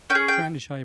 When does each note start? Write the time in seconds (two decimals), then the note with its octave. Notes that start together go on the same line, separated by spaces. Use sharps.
0.10 C#4 G5
0.15 G#4
0.28 G5